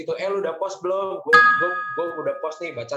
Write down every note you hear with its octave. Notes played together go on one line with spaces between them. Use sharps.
D#6 G#6